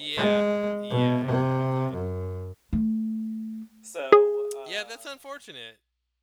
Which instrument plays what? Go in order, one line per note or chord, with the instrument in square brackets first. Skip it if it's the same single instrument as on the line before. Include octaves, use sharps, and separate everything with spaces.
[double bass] G#3
B2
C3
F#2
[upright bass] A3
[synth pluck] G#4